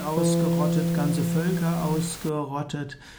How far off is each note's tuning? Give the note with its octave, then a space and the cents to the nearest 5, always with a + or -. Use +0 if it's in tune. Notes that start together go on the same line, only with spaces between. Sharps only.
E3 +45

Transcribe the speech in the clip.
ausgerottet, ganze Völker ausgerottet.